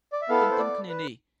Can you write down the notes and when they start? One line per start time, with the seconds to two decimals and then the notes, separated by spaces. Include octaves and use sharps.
0.12 D5
0.22 E5
0.29 B3 E4 A4 F5
0.51 C5
0.59 D5
0.89 B4